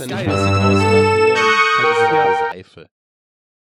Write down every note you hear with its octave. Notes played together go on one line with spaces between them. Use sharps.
G2 E6
A4 E7
C#6 D#6 F#6 G6 A#6 C#7
A#4 G5